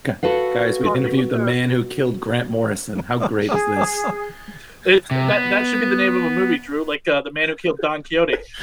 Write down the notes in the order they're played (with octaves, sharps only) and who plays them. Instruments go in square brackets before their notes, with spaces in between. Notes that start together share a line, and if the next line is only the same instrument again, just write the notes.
[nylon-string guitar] F#4 A4 B4 F5
[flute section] G#4
[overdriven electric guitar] C3
B3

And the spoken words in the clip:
Guys, we interviewed the man who killed Grant Morrison. How great is this? It, that that should be the name of a movie, Drew. Like uh, the man who killed Don Quixote.